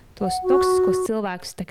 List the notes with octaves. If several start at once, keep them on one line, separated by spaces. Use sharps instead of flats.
F#5
F#4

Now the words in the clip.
tos toksiskos cilvēkus